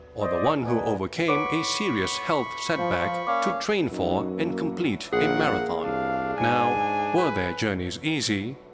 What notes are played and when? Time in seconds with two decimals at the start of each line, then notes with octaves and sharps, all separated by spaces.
0.20 C5 D5 D#5
0.63 A#4 B4 D5 D#5 F#5 G#5
1.28 B4 C#5 F#5 B5 C#6 D6 D7
2.77 F3 C5
3.27 A#3 C#4 D5 F5 D6
3.91 F#2 D#4
4.35 A#3
5.13 A#1 A#3 G#4 F#5
5.84 C2 D4 F5
6.38 G#2 G#5
7.17 B4